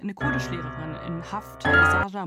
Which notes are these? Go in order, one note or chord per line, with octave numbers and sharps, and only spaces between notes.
C2 B2 G#6
F2 D3 G#6
F6
D#6